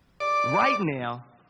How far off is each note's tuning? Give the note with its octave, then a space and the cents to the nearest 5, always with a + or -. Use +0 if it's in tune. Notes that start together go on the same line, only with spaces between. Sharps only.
D5 +0 D6 +5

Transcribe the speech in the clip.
Right now